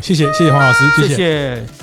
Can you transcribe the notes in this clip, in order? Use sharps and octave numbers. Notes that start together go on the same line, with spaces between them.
D#5
A#4